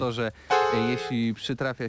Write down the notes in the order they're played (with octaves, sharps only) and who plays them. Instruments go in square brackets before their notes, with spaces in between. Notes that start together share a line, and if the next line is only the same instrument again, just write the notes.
[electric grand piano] G#4 A4 C5 F#5 G#5